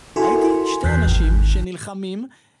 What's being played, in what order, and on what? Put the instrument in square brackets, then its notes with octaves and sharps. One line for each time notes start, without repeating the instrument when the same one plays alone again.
[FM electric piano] E4 F#4 A4 A#4 G#5 C6
E2 F#6 G6 B6 C7
G#1